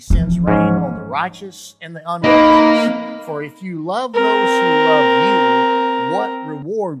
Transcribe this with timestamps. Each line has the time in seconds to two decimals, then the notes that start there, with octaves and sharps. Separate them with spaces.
0.10 E3 F3
0.48 G#2 C#4
2.24 A#3 D#4 B4 D#5 B5
4.14 C4 A#4